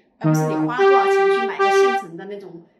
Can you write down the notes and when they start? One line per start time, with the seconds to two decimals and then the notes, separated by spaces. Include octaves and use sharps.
0.24 D#3
0.78 G4
1.59 G4